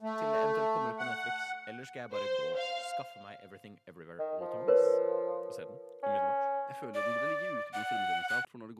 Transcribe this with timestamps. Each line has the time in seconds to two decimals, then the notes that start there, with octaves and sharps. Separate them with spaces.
0.01 A3
0.99 F#5
2.12 C5
2.56 F5
4.19 D#3
4.41 F3
4.68 A#4 B4 C#5
6.03 C#4
6.94 D5
7.74 F#5
8.29 F#6